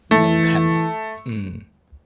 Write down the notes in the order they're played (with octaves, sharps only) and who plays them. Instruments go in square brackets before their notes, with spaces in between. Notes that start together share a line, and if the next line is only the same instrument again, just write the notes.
[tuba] E3 [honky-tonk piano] A3